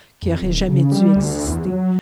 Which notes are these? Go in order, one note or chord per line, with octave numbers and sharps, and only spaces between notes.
F2
D1
C#3
G3
D2
E2
F#3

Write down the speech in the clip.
qui aurait jamais dû exister.